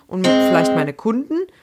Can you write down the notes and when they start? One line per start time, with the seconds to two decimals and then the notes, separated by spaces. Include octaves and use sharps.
0.24 G#3 C4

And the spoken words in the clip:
und vielleicht meine Kunden.